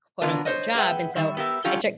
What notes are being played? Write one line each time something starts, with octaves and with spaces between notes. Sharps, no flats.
D3 F#3 B3 D4 F4 A#4
C5 C#5 D#5
G#4 B4 E5 F#5 G5
D#3 G3 E5
B3 G4 A#4 E5
F#3 C#4 D4 F4 G4 A4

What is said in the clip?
quote unquote job. And so I start,